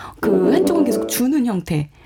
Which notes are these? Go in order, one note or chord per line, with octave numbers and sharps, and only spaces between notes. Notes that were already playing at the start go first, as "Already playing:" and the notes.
E2
F#2
E2
F#2
G2
G2
A2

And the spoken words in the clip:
그 한쪽은 계속 주는 형태.